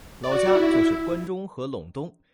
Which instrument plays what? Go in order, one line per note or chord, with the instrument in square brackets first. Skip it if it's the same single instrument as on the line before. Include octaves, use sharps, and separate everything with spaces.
[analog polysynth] D5
F#4
D5
F#4
E4